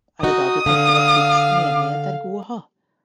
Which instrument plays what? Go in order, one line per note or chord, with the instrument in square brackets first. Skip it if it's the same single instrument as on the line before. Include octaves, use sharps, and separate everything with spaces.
[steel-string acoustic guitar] D#4 F#4 [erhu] D#6
[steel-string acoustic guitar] D3 [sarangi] F5